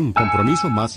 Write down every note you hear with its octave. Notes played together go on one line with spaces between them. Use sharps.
G#5 E6 C#7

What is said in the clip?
un compromiso más